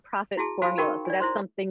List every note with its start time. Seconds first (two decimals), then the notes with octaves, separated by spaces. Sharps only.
0.37 E4 F#4 G#4 A5
0.62 F#4 C5 F5 G#5 A5 B5
0.78 D#4 F#4 A#4 G5 B5 C#6
1.05 D5 G#5
1.20 E4 C5 C6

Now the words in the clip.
profit formula. So that's something